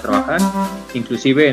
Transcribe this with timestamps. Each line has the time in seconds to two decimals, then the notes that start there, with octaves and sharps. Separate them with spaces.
0.09 C4
0.37 G3
0.52 G3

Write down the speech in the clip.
trabajar inclusive